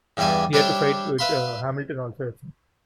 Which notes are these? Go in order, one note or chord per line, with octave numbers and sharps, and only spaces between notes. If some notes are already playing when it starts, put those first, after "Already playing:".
E2 G2 G3 D5 E5 G#5
G3 D4 C5 C#5 E5 G5
B4 E5 F5 B5 C6